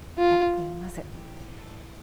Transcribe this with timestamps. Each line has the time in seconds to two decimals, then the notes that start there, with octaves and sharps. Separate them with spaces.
0.18 F4